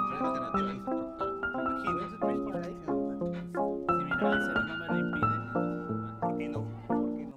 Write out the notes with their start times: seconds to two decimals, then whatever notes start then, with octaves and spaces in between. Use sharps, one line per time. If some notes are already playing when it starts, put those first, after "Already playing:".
Already playing: G3 D6 D#6
0.21 C4 E4
0.54 G3 E6
0.87 C4 E4
1.21 G3 E6
1.43 F6
1.54 C4 E4
1.66 E6
1.87 F3 D#6
2.22 G#3 C#4 F4
2.54 F3
2.88 G#3 C#4 F4
3.21 F3
3.55 G#3 C#4 F4
3.89 F3 E6
4.11 F6
4.21 G#3 C#4 F4
4.32 F#6
4.55 A2 F6
4.89 F3 A#3 D4
5.13 F6
5.22 A2 E6
5.55 F3 A#3 D4
5.89 A2
6.22 F3 A#3 D4
6.56 A2
6.89 F3 A#3 D4